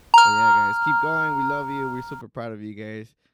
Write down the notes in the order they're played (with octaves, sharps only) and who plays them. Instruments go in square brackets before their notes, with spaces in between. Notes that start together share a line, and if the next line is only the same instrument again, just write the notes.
[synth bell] A#5 F6